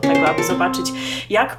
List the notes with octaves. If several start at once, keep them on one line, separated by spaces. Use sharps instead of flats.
C#4
C5
A#4
A4
C4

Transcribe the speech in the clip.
tego, aby zobaczyć, jak